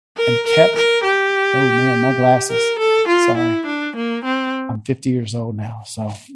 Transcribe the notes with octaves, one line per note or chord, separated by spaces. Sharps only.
A#4
A#4
A#4
G4
A#4
A4
F4
E4
D4
A#3
C4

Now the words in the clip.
and kept, oh man, my glasses. Sorry. I'm 50 years old now, so I